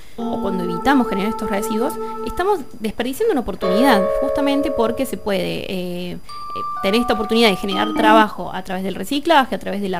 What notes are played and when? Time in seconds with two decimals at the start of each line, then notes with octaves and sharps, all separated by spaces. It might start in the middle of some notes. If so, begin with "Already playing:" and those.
0.18 A#3 G4 A4
3.62 A4 C#5 D#5 E5 C#6
6.29 D6
6.77 F#5
7.71 D#4
7.96 A3 C#4 D#4 F#5